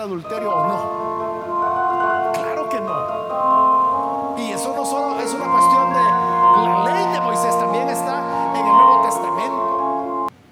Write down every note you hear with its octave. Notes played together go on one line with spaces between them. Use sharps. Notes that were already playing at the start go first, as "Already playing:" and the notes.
D#5
F4 F5
F5
A3
A5
A3
A3
A3
F4
A3 F#5
F#5
F4
F5
A3 F#5
F5
A3
A3
A3
A3 D#5
A3 F5
C4 D#5
A3
A#3
C#4
C#4
A#3
A#3
C#4
C#4 F5
A4
A#3
A#4
F3 C5
F3
F3 C5
C#5
A#3
F#5
F4
C6 C#6
F3 A#5
F#5
F3 F5
D#5
A#3 F#5
A5
F4
A#3
A#3
C#4
A#3 A5
A#3
C#4 A#5
C#6
C#4
C6
A3 A#5
A3
F4 C#6
A3
A3
C#4
F4